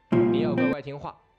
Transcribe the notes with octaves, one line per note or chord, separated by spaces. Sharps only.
C2 A#2 F3
C4